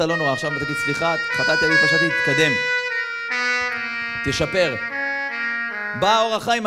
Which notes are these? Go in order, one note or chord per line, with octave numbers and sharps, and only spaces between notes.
D#5
A#4
B4
C#5
B4
A#4
B3
A#3
C#4
A#3
G#3